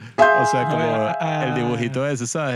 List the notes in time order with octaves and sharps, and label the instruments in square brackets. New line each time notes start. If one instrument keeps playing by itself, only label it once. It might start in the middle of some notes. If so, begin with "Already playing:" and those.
[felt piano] G#4 E5 F5 G#5 C6 G6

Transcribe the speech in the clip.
O sea, No, como a- a- el dibujito ese, ¿sabes?